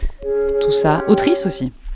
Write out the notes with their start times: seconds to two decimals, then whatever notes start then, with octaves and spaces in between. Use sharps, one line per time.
0.19 C#4 G#4 C#5
0.51 C#4 G#4 C#5
0.72 C#5
0.83 C#4 G4 C#5 D#5
0.94 C6
1.04 G5
1.14 C#4 G4 C#5